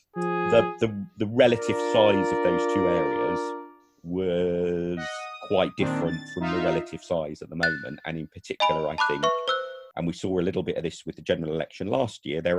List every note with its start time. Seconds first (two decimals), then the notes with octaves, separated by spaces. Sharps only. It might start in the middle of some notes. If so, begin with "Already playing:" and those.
0.16 F3 G#4
1.48 D4 F4 A#4 D5
4.97 D#5 F#5
5.17 D#6
5.78 A#2 D#3 C4 D4
6.07 A6
6.40 D#4 F4 E5 F5
7.63 F#6 A6
8.60 D#5 G#5 B5 D7
8.98 A5 B5 D6 F#6
9.23 B4 E5 C#6
9.48 C5 E6 F#6